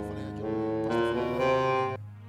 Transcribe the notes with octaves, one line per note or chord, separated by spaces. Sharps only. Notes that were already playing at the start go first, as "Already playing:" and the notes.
Already playing: G#2
A2
A#2
B2
C3